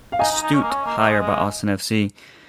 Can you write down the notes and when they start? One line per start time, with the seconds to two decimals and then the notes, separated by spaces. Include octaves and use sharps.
0.12 F5
0.19 D#4 D#5 G#5
0.31 D#4
0.42 D#4
0.53 C#4
0.62 A#3
0.71 C#4
0.85 A#3
0.97 A#3
1.08 G#3
1.19 G#3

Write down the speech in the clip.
astute hire by Austin FC.